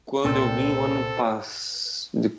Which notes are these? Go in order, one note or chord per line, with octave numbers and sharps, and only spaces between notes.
C2 A#2 C4 A4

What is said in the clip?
quando eu vim o ano passado,